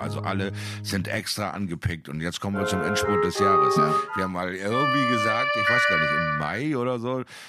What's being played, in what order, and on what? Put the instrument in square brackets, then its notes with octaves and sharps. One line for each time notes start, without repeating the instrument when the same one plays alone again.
[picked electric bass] G#2
[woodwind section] G#2 A3 C5 F5
G#4 G#5 A#5 C6 E6
G4 G#4 C#5 D#5
A5 B5 D#6 F6
[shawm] D5
[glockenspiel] F#6 A#6 B6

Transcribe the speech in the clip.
Also alle sind extra angepickt. Und jetzt kommen wir zum Endspurt des Jahres. Ja. Wir haben mal irgendwie gesagt, ich weiß gar nicht, im Mai oder so,